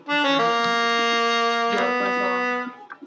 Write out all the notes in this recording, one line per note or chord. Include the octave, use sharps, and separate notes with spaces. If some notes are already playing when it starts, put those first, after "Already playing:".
D4
C#4
A#3
B3